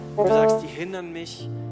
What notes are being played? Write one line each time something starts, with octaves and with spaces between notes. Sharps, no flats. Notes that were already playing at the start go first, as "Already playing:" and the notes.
G#3
F#3
A3